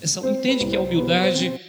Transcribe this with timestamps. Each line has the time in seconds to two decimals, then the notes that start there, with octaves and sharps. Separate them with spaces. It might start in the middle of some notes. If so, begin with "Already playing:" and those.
0.23 C4 C5
0.48 B4
0.60 C2
0.72 C5
0.98 B2 B4
1.22 C5
1.35 C4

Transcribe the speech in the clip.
Essa, entende que a humildade